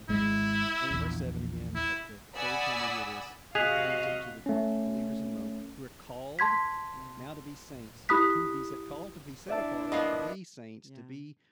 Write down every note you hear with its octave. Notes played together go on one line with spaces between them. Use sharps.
G#1 G#3 E4
A#1 E2
E4
D5 F#5 G#5 B5 D#6 E6
C3 F#4 G#4 D#5 F5 F#6 B6 F7
A3 C#4
A5 C6 G#6 B6
E4 G4 B5 D#6 F#6 B6
D4 E4 D5 E5 A5
F3 A#3 B3 D#5 C7